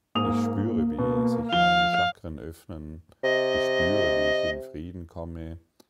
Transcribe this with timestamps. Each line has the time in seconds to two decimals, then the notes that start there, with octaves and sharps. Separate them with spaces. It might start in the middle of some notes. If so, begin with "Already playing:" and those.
0.15 G#2 A#3 D#6 F7
0.99 B2
1.52 F3 F5 G7
3.24 C3 D#5